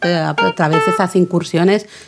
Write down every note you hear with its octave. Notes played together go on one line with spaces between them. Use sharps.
G5
A#4
A4